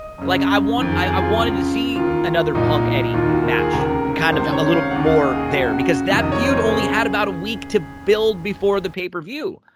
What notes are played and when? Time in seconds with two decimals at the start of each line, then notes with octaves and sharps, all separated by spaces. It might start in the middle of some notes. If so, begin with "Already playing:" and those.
Already playing: D#5
0.18 F#2 C#3
0.77 F2 D#3
0.92 G#4
1.07 G#4
1.21 F4
1.36 C#2 C#3
1.95 D#2 D#3 F4
2.55 C2 A#2 D#4
3.14 D#2 D#3 F4
3.29 F#4
3.43 A#4
3.58 G#4
3.73 C#2 C3 D#3 A#4
4.32 C#2 C3 D#3 C5
4.52 C#5
4.72 F5
4.91 D#2 C#3 F#5
5.06 F5
5.21 D#5
5.36 G#4
5.50 C#2 C#3 F#4
5.80 F#4
6.09 F2 C3 D#3
6.19 D#5
6.32 C#5
6.44 C5
6.57 A#4
6.69 C#3 G#4